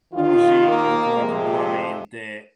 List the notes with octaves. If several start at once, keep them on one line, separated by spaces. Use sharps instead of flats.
D#2 D#3 F4
A#3
F2 C3 F3 G#3